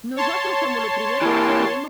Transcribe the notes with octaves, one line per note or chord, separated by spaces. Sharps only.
C#5 A5 C6
E3 A#3